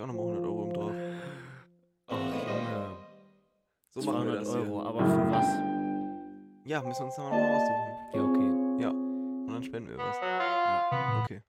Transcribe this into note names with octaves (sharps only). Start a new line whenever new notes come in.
F3
E2 A#2 C4 F#4
A2 D#3 B3
D#3 G3 F4 G4 C5 D#5
G#2
F#2 A2 C#3
G1 G5
C5 G5
A#3 F4 G4 D5 D#5 A5
C4 F4 G#4 C#5
B3
F#3
F4
C3 B3
A2